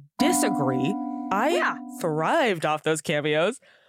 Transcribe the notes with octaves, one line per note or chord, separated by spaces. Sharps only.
B3 C#4 D4 F5 F#5 B5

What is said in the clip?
Disagree. I Yeah. thrived off those cameos.